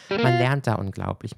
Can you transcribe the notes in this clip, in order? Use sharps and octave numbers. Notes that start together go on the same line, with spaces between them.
G3
A#3
F4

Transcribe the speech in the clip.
Man lernt da unglaublich.